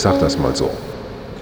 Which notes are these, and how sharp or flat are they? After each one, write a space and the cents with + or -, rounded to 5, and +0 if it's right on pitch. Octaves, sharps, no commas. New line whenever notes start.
C#4 +0